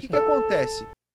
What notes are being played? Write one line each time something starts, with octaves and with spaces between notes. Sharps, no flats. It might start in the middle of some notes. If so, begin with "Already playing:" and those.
A4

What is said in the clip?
que, que acontece?